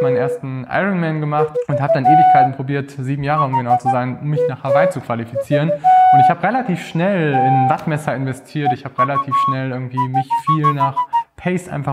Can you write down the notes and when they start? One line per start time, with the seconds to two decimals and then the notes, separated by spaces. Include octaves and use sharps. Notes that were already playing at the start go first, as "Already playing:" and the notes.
Already playing: B4
1.38 A#4
1.55 B4
1.71 D5
1.88 E5
2.04 F#5
3.37 C#6
3.53 A#5
3.70 F#5
3.86 G5
4.36 B4
4.68 C#5
5.35 C#5
5.51 D5
5.68 D5
5.84 F#5
7.33 G5
8.65 F#5
8.98 C#6
9.15 C#6
9.31 C#6
9.97 B5
10.14 G5
10.31 A#5
10.47 C#6
10.64 C#6
10.80 B5
10.96 B5
11.13 A#5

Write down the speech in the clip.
meinen ersten Ironman gemacht und habe dann Ewigkeiten probiert, sieben Jahre um genau zu sein, um mich nach Hawaii zu qualifizieren. Und ich habe relativ schnell in Wattmesser investiert. Ich habe relativ schnell irgendwie mich viel nach Pace einfach